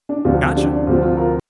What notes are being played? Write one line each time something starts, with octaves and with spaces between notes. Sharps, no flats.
D4
D2 C3 F3 C4 F4
D4 G4
D4
D2 C3 F3 C4 F4
F4
F4 A#4